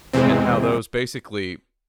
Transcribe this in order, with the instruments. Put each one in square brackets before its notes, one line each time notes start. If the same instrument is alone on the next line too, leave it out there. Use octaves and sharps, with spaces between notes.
[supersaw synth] E2 C3 E3 G#3 C4